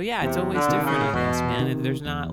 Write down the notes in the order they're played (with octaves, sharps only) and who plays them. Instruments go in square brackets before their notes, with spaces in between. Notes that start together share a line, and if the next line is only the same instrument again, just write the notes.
[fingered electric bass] E2 [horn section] C3
[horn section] D3
[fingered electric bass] C3 D#3
[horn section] C#3
[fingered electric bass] E2 [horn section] B2
[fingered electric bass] C3 D#3
E2